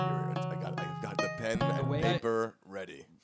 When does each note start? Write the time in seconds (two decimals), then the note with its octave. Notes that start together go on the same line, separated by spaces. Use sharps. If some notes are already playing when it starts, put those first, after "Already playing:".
Already playing: C#3 E3 F#3
0.36 F#3
0.78 G#4
1.19 D#5
1.55 F#3
1.61 C#3 E3 C#4
1.82 B2 D#3
1.96 D#3
2.03 C#3 E3 C#4